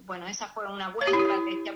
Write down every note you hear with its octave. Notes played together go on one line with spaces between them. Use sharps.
C#5
G4
E4
G4